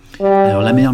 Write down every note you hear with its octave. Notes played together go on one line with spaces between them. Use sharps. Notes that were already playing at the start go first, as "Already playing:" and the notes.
G3